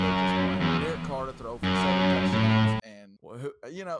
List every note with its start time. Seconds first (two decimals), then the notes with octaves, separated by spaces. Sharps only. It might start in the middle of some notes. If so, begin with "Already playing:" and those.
Already playing: F#2
0.60 E2
1.63 F#2
2.33 A2